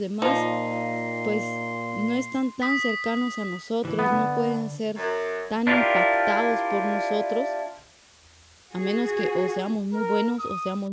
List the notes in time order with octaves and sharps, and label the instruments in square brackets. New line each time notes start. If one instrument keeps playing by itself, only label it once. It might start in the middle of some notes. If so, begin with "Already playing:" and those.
[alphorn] A#2 [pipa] F3 [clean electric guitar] D#4 [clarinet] C6
[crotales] D#6 B6
[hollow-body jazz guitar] E3
[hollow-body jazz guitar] F#2 [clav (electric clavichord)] B3
[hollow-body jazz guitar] D3
[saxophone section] F#2
[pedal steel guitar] D4 E4 F4 G4 A#4
[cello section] F#4 G#4
[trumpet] A#4
D#6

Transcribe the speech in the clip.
demás pues no están tan cercanos a nosotros, no pueden ser tan impactados por nosotros, a menos que o seamos muy buenos o seamos